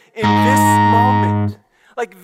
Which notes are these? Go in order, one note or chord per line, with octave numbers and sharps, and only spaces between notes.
G#2 A#5